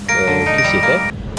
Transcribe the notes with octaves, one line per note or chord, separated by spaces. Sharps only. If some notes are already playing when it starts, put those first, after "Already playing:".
A#3 A#6 D7
D3
D#4
A#6 D7
G3
A#3 A#6 D7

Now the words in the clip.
Eh, chi siete?